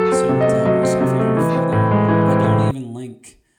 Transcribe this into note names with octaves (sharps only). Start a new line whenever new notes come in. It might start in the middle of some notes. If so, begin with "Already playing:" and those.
Already playing: F#3 A4
C4
C3
D#5
A3
F#3 D#5
C4
C3
A3
E3
C4
A2
G#3
E3
C4
A2